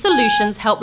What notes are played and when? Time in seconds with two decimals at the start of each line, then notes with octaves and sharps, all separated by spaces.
0.11 G#5